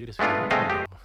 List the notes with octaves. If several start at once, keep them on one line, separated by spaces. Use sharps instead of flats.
G#3 A3 B3 D4 F4
G#3 A3 C4 D#5 F5
G4